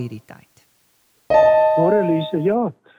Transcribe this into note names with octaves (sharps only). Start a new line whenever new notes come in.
D#5 A5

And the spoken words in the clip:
hierdie tyd? Môre Lise, ja.